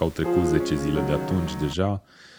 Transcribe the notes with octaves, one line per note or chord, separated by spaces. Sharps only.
F3 G#4
G#3
C#4
C#3
D#3 F#3
D#3
F#3
F#3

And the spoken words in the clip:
au trecut 10 zile de atunci deja.